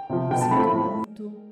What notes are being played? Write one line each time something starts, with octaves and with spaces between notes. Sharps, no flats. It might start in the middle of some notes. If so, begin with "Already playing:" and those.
Already playing: G5
C3 F3
B2 G5
A5
A3 C4 F4 B5
B5
A2